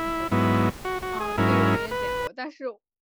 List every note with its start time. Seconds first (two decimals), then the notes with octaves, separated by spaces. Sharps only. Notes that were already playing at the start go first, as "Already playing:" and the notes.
Already playing: E4
0.31 G#2 F#3 B3 E4
0.85 F#4
1.02 F#4
1.20 G#4
1.38 G#2 F#3 C#4 E4 A#4
1.91 B4